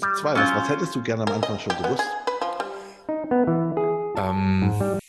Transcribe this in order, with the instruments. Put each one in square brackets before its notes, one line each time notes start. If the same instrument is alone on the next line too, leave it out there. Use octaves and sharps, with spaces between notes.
[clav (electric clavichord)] G3
[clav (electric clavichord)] F#3 [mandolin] C#4 F4 C5
[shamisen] A#4
D#5
G4
B3
G#4
B4
F3
G3
[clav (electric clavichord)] D#4
B3
E3
G#4
A5
G#2
G3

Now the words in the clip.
Tipp 2, was, was hättest du gerne am Anfang schon gewusst? Ähm,